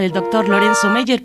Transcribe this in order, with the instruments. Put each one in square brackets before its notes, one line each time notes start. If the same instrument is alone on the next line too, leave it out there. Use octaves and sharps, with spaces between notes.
[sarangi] F4 [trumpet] A#4
[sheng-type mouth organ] D5 [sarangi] A#5 [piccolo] F6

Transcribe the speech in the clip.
del doctor Lorenzo Meyer